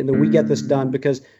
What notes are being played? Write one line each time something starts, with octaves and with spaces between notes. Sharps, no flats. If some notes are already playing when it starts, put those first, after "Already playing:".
A2 D3